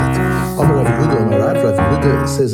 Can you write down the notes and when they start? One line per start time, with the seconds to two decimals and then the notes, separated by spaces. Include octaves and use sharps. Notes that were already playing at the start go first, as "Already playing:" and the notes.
Already playing: C2
0.15 F#3
0.39 F#3
0.62 C2
0.85 A#2
1.09 A#2
1.32 C#4
1.55 C#4
1.78 D#2
2.02 C#3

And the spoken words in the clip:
it. Amar Rav Yehuda, Amar Rav, Rav Yehuda says